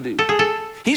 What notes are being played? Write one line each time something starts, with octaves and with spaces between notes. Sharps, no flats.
A4
G#4
A4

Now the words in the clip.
do. He